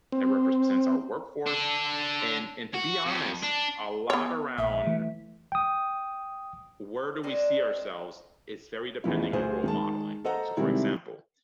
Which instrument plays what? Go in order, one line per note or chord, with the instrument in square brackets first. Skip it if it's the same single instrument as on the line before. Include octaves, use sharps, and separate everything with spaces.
[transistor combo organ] C4
[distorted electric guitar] D4 A4
F#4
F2
D4
[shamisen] B3 C#5
[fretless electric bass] A#1 [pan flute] E5
[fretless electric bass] E3 A3
[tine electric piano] G5 D#6
[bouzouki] G#3 C4 D4 D#4
[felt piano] A1 E2 F3 E4
D2 G#4 C5
D#3 G#3 A5
A4 C5 D#5 F#5 A#5
C3 D#3 G3 G#3 C4 E4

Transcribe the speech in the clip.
that represents our workforce? And and to be honest a lot around where do we see ourselves it's very depending on role modeling. So for example